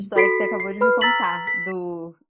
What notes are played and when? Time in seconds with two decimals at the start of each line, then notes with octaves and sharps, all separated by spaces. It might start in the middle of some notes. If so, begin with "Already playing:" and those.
0.16 F#4 A4 B5 B6 C7 D7
0.60 C7
0.81 B4 B5 F6
1.01 A#5 E6 A6 B6 F#7
1.47 B6